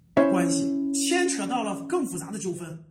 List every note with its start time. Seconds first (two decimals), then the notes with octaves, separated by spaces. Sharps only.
0.17 C#4 E4 C5 C#5 E5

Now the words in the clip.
关系，牵扯到了更复杂的纠纷。